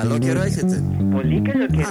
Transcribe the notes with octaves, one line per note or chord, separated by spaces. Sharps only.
A#2
C3
D1
F#3
F#1
G2
D#2
G#2
C4
D#2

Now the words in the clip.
Καλό καιρό έχετε. Πολύ καλό καιρό.